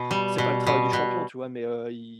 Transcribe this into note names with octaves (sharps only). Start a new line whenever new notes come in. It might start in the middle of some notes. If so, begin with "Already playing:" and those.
Already playing: B2
G3
B2
B2
B2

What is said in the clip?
C'est pas le travail du champion, tu vois, mais euh,